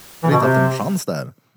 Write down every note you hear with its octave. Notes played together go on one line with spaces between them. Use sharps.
E3
B2
C3